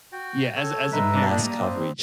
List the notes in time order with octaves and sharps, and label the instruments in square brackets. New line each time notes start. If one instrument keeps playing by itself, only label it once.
[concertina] F#4 G5
A4 C#5
[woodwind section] G3 G#3 [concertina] D#4 B4 E5
[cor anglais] D4 [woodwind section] A5 A#5
[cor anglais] G3 [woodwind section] A#3 [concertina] D#6
[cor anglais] C4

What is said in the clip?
Yeah, as as a mass parent, coverage.